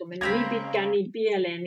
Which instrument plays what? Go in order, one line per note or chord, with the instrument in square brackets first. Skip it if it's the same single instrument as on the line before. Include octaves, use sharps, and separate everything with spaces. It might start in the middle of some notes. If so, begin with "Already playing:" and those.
[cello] C#3 G#3 [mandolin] A#3 C4 B5 [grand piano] G#6 A#6 F7